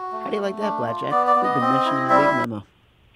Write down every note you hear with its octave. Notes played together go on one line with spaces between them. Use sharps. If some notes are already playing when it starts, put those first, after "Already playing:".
Already playing: F#4
A3
A3
D4
F4
B3 D5
D5
B3
D#5
C4
E4
G3 E5